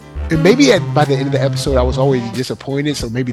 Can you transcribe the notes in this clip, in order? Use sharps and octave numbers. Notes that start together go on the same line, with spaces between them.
D2
C#4
D#3
C3
C#3
C3
C#2
C#3
G3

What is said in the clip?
and maybe at, by the end of the episode I was already disappointed, so maybe